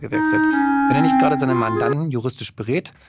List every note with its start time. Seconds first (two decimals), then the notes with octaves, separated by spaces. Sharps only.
0.12 D#4
0.52 C#4
0.93 C4
1.48 F4
1.75 G#4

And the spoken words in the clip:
gewechselt. Wenn er nicht gerade seine Mandanten juristisch berät,